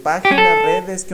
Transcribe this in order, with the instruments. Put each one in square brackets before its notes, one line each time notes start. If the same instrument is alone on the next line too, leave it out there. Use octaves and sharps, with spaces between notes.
[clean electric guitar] G4
C#4
A4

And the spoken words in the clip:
páginas, redes, ¿qué